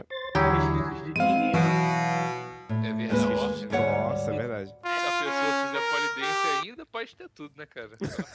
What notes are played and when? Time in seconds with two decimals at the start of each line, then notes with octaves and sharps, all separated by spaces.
0.10 C5 A6
0.35 D#2 D3 E3 F#3 E4 G4 G#4
1.16 G#3 B3 C4 F5 D#7
1.53 B2 E3 F#3
2.69 A2
3.10 D#2 G#3 A#3 B4
3.70 D2 G#2 G3 C#5 F#5
4.85 F4
5.26 C#4
5.75 A#4
6.22 G4